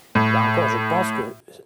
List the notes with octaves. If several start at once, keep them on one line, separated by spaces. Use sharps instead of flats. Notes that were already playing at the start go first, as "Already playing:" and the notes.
A2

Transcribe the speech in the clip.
là encore, je pense que.